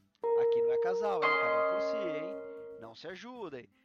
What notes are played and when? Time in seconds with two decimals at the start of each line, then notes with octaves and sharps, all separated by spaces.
0.24 A#4 A#5
1.22 C#4 D#5 C6